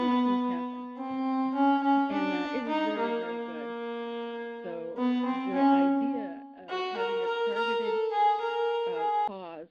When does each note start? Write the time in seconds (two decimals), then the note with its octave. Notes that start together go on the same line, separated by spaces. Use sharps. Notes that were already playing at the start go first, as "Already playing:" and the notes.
Already playing: B3
0.97 C4
1.54 C#4
1.83 C#4
2.11 D4
2.68 D#4
2.97 A#3
3.26 A#3
4.97 B3
5.25 C4
5.55 C#4
6.69 F#4
6.97 A#4
7.25 A#4
7.54 A#4
7.83 A4
8.12 G#4
8.41 A#4
8.97 G#4